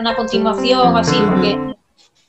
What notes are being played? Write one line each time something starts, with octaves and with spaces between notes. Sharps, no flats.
C5
G3
C4
F2
D3
C4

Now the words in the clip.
una continuación, así, porque